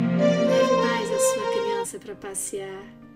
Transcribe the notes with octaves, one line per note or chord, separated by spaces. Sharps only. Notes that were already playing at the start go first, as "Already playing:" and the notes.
Already playing: C3 F3 A#3
D5
C5
A#4
C5
A#4